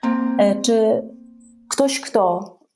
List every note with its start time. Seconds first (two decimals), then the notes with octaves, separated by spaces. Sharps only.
0.03 A#3 C4 A#5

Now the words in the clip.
E, czy ktoś, kto